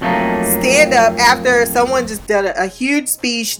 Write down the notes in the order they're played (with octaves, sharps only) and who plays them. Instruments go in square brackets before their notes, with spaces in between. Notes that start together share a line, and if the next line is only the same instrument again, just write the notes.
[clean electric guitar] F2 F#3 A3 A#3 D#4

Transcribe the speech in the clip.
stand up after someone just did a, a, huge speech.